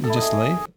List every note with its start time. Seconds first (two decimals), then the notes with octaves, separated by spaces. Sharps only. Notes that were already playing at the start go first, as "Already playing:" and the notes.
0.04 A4
0.10 E4
0.16 D#5
0.22 G#4